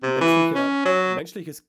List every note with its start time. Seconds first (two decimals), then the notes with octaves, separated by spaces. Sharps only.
0.03 C3
0.21 E3
0.55 C#4
0.85 F#3